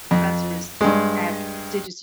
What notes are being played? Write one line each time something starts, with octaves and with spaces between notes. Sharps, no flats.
F2
G2 G#3